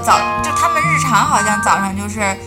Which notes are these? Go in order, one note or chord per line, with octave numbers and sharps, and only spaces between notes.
D#5 G#5 C6 D#6
D6
A#5 G6